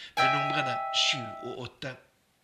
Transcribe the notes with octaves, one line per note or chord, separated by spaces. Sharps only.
D#5 E5 G5 G#5